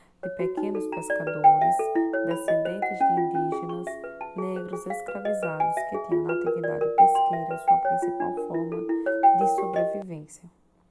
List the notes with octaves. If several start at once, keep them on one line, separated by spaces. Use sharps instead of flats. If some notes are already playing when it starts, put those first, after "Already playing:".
C#5
F#4
D#4
A4
A#5
D5
B4
G5
E5
A4
E4
C#5
B5
D#5
C5
F#5
C#4
F4
C#4
G#4
C#6
E5
B4
A5
G#4
C5
G#4
F5
B4
D#5
B4
G#5
E5
G#4
F4
B4
A#4
D5
A#4
G5
C6
E5
B4
G5
C#5
F4
D4
A#4
E4
A4
E4
C#5
G5
A#4
G4
D#5